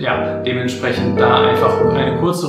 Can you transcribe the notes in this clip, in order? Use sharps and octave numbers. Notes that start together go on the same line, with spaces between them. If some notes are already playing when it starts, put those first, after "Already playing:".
G2 E3 G3 A#3 D#5
G2 E3 G3 A#3
A4
A4
A#4
E2 B2 G3 A#3 A4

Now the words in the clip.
ja, dementsprechend da einfach eine kurze